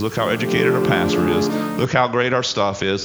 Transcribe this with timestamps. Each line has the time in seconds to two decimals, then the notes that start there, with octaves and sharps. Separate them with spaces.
0.20 D3 F3 A3 D4 G4
1.07 G#4
1.50 D#4